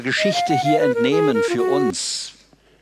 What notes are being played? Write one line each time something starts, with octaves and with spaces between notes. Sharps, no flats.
D#5
F5
F#5
F5
B4
A#4
G#4
A#4
F4
F#4